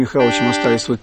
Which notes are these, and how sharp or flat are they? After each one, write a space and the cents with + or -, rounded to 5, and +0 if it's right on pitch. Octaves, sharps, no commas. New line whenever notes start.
D4 +0 G4 +0 G5 +5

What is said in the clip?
Михайловичем остались вот